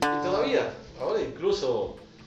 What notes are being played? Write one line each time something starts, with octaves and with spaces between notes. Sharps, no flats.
D3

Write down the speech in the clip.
Y, todavía, ahora incluso